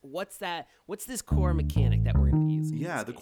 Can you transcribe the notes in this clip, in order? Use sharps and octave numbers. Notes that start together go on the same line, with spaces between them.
D2
A1
C#2
D#3